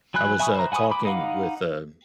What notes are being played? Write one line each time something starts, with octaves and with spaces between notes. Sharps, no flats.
F#3 G#5 B5 F#6
E5 G#5 B5 C#6 D#6
C5 A#5
F#5 G#5 B5 C#6 D#6
B5 D6
D#4 F5 F#5